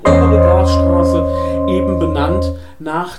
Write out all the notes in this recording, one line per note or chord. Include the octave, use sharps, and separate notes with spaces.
E2 C#4 C5 C#5 D#5 C6